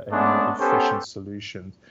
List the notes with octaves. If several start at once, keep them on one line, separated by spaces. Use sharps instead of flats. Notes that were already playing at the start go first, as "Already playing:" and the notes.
G#3 A3 B3 C#4 D4
B3 C#4 G4 A4 C5